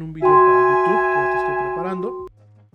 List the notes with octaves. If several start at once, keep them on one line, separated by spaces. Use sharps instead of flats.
F#4 E5 G5 G#5 C6